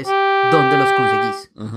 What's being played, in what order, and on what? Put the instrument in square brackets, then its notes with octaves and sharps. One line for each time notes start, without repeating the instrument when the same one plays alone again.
[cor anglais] G4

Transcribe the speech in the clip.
es, ¿dónde los conseguís?